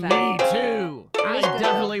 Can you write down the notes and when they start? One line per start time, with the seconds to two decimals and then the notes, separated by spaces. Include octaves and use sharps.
0.11 F#3 D5
0.39 C#3 C4 C#4
1.14 A4 D5
1.43 F#3 C#4 C6
1.63 G3 B3 A4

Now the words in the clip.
fact. Me too. It I is good, definitely